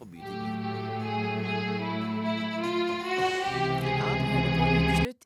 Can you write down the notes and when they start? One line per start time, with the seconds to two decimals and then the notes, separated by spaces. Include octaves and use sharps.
0.21 A2 F#3 A3 G4
0.61 G4
1.02 G#4
1.43 G#4
1.83 E4
2.23 E4
2.63 F4
3.05 F#4
3.44 C#2 C3 E3 G4
3.85 G#4